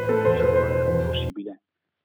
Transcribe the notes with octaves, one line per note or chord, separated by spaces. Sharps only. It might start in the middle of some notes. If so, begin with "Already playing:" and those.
Already playing: A2 E3 B4 C5
A4
E2 B2 C5
B4
C5
C5
E2 B2